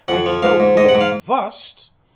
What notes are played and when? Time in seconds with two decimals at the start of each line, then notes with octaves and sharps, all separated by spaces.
0.08 F2 F#5
0.26 F3
0.43 G#2 F5
0.60 G#2
0.77 G#2 D#5
0.89 F#5
0.95 G#2
1.01 F5